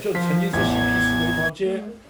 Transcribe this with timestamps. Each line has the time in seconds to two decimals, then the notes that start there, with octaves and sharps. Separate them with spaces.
0.15 F3 B6
0.53 A1 E2 G#6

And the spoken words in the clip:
就曾经是嬉皮士的一条街。